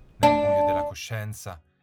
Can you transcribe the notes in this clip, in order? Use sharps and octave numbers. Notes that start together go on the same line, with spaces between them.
D4